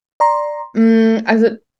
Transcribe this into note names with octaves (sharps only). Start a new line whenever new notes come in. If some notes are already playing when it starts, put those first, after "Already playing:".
D5 A#5 C6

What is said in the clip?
Mm, also